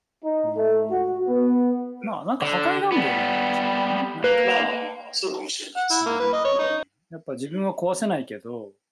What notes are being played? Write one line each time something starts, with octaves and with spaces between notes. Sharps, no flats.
D#4
A3
F#4
B3
D3
G3 B3
A#3 B4
F#5
E4
A#3
B4
D#5
C#5
D#4